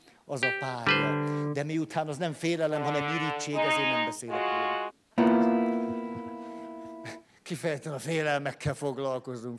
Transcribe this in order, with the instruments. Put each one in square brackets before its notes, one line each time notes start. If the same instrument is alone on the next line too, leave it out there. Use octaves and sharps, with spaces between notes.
[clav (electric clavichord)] G4
[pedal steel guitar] D3 [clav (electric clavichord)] G3 B4 C5
[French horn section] D3
G#3 D#4
G#3 F4 F#4
[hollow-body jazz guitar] A#3 B3 E4 F4